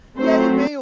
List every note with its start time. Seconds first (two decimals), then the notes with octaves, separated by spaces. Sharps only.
0.17 F#3 A3 C4 C5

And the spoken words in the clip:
E aí veio